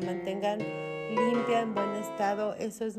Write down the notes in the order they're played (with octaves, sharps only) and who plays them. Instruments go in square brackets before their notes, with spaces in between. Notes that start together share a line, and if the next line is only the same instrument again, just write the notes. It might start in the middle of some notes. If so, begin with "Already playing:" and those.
[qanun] F3 F#3
[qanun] D#3 [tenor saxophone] C#5
[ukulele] B4
[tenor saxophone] C#3 [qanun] C4 F#4
[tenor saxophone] E4 [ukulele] A4 C5 B5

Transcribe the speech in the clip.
mantengan limpia, en buen estado, eso es